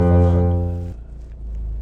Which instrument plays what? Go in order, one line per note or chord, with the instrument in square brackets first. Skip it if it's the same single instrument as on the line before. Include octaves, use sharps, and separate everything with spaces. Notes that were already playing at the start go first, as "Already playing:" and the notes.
Already playing: [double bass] F2